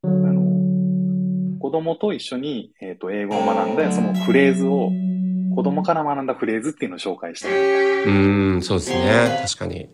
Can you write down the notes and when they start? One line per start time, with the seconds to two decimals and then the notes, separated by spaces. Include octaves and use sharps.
0.04 D3 F#3
3.31 A2 C3 A#5
3.80 D2 F#3
4.15 E5
7.42 C#4 G4
8.87 C3 B3 C#5 C6
9.26 B4 F5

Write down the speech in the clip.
あの、子供と一緒に、えっ、と、英語を学んで、そのフレーズを、子供から学んだフレーズっていうのを紹介したりとか、うん、そうですね。確かに。